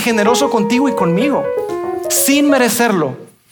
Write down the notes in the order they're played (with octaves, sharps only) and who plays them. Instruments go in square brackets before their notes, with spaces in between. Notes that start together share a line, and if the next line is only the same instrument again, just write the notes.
[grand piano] A#4
G#4
A#4
A#4
A#4
C#5
B4
C#5
C#5
B4
G#4
F4
F#4
F4
D#5
C#5
C#5
D#5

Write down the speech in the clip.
generoso contigo y conmigo. Sin merecerlo,